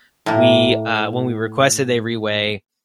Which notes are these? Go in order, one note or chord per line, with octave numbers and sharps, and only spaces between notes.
A2 A#3